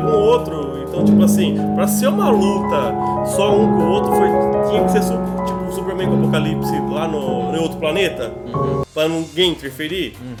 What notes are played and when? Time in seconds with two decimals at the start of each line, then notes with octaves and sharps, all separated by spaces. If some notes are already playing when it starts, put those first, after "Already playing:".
Already playing: D#2 D#3 F#3 F#5 D#6
0.11 D#5
0.96 G#1 G#2 D#3 F#3
1.58 F#5
2.22 C#2 C#3 F#3 G#5
2.43 B5
2.64 B5
2.85 F#5
3.01 B5
3.16 D#5
3.33 C#5
3.48 C#2 B2 F#3 G#4
3.65 G#4
3.80 B4
3.96 F#4
4.12 G#4
4.33 C#5
4.54 D#5
4.74 B1 B2 F#3 F#5
5.39 B5
6.01 C#2 C#3 F#3
6.64 G#5
7.27 B1 B2 F#3 F#5
7.90 D#5
8.54 D#2 C#3 F#3 C#6